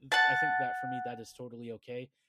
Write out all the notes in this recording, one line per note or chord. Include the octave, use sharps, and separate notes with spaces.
F#5 A5